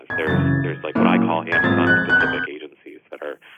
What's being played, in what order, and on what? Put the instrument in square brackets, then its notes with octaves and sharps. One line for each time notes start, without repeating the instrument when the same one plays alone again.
[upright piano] G#6
[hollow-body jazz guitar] F#2 C#3 E3 [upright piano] A6
[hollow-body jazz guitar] A#2 F#3 A#3 C#4 E4
[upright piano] G#6
[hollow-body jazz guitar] G#2 F3 G#3 C4 F4 [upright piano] A6
[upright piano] F#6
F#6
G6